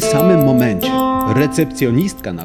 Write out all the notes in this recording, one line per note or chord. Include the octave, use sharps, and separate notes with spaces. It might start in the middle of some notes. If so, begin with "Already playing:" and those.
A3
C4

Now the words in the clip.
samym momencie recepcjonistka na